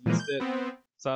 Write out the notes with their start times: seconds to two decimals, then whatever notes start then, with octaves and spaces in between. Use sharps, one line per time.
0.06 A#2 E3 F3 G#3 A#3
0.20 G6
0.40 B3 C4